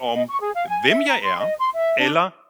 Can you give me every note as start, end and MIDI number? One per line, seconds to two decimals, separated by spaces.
0.14 0.22 75
0.28 0.39 85
0.41 0.51 68
0.55 0.66 77
0.68 0.87 80
0.89 1.05 76
1.08 1.21 82
1.22 1.37 84
1.39 1.55 75
1.59 1.69 84
1.75 1.98 76
1.99 2.10 62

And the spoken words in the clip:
om, hvem jeg er, eller